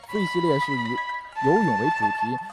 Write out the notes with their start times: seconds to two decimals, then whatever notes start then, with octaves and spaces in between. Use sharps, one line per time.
0.10 B5
1.37 A5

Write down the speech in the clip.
Free 系列是以 游泳为主题，